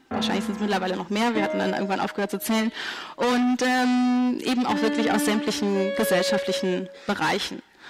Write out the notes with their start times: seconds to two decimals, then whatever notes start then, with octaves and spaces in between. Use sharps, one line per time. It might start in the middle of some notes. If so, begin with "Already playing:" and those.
0.11 D2 A#3 B3 E5 G#5
1.35 D#4 C#5 F5
4.68 D4
5.73 C#5